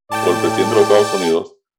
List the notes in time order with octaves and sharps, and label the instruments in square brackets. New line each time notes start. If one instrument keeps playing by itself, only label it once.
[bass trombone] A2 [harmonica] D5 [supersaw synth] G5 A5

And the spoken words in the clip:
o el presidente de los Estados Unidos,